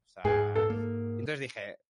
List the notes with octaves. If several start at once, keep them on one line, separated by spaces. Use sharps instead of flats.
G#2 G#4
A4
A#3